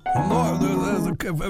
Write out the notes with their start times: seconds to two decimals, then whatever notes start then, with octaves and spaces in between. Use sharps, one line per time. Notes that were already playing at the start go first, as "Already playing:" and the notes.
0.06 F#5
0.15 E2 G#5
0.30 E2
0.46 E2
0.60 C#3
0.76 C#2
0.91 G#3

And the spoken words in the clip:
Но э, э,